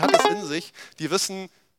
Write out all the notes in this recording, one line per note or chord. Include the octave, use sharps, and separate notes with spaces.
C#4
G4
E5
C4
G#4